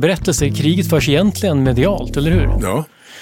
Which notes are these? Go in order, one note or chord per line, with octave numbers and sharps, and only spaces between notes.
A#2 D#3
G#2 E3
A#1
F#2
D1
F#1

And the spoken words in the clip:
berättelser. Kriget förs egentligen medialt, eller hur? Ja.